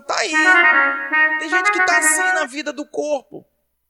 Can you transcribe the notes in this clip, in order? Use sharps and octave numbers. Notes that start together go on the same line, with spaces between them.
D#4
F#4
F4
D#4
C#4
D#4
F#4
G#4
F#4
D#4
D#4
F#4